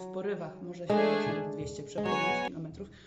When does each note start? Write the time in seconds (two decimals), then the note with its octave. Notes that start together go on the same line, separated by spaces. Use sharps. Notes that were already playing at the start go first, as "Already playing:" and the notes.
Already playing: F#3
0.90 G#3 A3 D4 G#4
1.98 G#3
2.05 F#3 B3 F#4 C#5 G#5